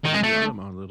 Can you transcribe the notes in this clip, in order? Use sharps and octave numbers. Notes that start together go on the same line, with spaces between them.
D#3
G#3
A3